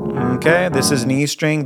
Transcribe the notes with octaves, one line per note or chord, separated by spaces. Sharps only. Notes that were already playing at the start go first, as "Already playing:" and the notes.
Already playing: D2 C#3 F3 G#3
F#2
F2
F#2 A2 E3 A3 D4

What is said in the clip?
Okay, this is an E string.